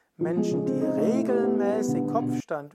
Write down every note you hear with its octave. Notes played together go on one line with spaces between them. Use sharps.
F3
G#3
C#3
C4
D#4
A3
E4
G4
B3
G3
B3
D3
B3
B2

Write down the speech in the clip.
Menschen, die regelmäßig Kopfstand